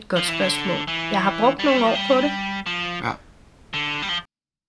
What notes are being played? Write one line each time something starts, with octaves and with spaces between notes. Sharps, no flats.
F3
E3
D3
E3
G3
A3
G3
F3
G3
F3
D3
G3
F3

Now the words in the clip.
et godt spørgsmål. Jeg har brugt nogle år på det. Ja.